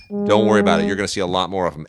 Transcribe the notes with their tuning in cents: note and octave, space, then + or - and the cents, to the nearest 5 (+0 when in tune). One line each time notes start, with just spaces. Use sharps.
G#3 -35